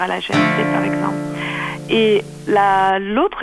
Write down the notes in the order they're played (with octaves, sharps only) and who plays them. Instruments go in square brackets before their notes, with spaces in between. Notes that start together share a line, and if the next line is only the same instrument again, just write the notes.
[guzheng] D3 F3 A3